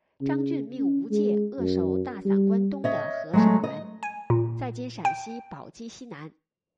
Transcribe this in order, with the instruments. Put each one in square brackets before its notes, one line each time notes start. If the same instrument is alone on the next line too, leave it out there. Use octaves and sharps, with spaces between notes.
[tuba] C#3
C#4
G#3
F#2
G3
[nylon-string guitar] C#5 D#5 E5
F#3 G#3 A3
D#5
[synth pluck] G#5
A#2
G5